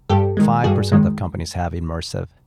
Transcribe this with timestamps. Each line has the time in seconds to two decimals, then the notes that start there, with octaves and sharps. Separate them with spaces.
0.09 G2 G4 A4
0.37 D#3 G#3
0.64 G2 F#4 G#4
0.92 D#3 G#3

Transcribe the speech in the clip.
five percent of companies have immersive